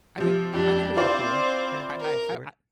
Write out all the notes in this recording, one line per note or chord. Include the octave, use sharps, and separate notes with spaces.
C3 F3
F2 C3 D4 G4
C4 E4 F4 C5 D5
A#4